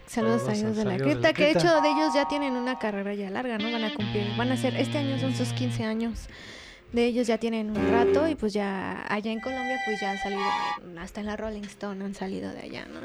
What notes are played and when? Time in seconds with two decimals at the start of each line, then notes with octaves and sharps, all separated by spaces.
0.21 C#5
1.75 F#5 G5 A#5 C#6 D#6
3.60 D4
4.00 A#2
7.75 F#2 G3 G4
9.38 G5 B6
10.37 G#5 A#5 B5 C#6 D6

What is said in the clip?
Saludos, a ellos de la Salidos cripta, que de Cripta. hecho de ellos ya tienen una carrera ya larga, ¿no? Van a cumplir, van a ser, este año son sus 15 años. De ellos ya tienen un rato y pues ya allá en Colombia pues ya han salido, en- hasta en la Rolling Stone han salido de allá, ¿no?